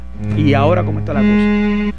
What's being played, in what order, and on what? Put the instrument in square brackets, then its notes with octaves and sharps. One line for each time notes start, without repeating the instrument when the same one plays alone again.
[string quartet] G#2
G#3